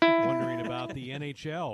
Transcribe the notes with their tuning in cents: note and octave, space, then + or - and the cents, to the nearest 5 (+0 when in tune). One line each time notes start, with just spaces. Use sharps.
E4 +10